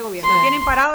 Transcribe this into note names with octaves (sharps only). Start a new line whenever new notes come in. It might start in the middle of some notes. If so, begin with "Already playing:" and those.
C6